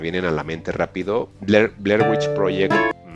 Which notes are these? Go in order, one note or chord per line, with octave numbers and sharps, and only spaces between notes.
D3 D5
E4 F4 A4 C#5